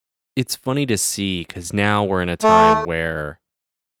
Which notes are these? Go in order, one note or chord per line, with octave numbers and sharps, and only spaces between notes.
A3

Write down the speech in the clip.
it's funny to see because now we're in a time where